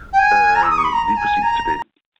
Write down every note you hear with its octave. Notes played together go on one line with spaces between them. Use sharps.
G5
G#5
A#5
E6
D#6
C#6
B5
A#5
A#5
G#5
A#5
A#5